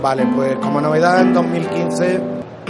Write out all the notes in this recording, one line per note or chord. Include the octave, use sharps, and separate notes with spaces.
A3 B3 C4
F3 A3
E3 G3 B3 E4 G4 G#4
G2 G4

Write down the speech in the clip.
Vale, pues como novedad en 2015,